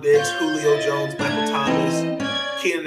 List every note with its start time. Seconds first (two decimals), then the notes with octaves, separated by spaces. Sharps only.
0.14 F4 C#5 G6
0.60 E4 D#5 A6
1.19 A3 D4 A#5 G#6
1.65 E3 C4 D#4 D#5
2.20 C#4 D5 G#6